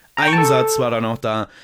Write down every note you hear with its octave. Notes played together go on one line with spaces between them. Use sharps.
A#5
G5
C#6
A5
A4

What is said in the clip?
Einsatz war da noch da.